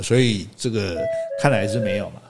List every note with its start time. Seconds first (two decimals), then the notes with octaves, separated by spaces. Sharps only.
0.96 E5
1.30 C#5
1.80 C5